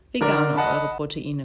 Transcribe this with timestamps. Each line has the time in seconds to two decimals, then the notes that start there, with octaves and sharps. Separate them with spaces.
0.21 D3 A#4 D5
0.56 D#5 F#5 A5 B5